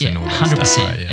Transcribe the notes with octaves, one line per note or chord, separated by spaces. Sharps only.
D4 E4 F4
E3 B3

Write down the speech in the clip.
and Yeah, all that hundred stuff, percent. right, yeah.